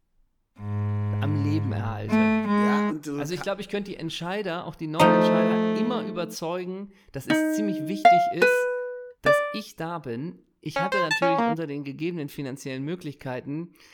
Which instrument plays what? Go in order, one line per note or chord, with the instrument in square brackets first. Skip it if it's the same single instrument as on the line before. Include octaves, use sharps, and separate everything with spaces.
[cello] G#2
A3
G#3
[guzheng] F3 D#4 [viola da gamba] A3
[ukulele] D#4
F5
B4
D5
[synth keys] C#4
C5
A5
C#4
A#3